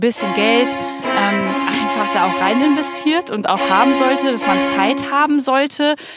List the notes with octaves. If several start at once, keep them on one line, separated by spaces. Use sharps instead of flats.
C#4 F4
C4 E4
C#4 F4
C#4 F4
C#4 F4